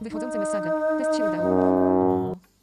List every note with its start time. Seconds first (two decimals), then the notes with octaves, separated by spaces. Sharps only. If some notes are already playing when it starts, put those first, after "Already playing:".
0.11 D#4
1.42 F#2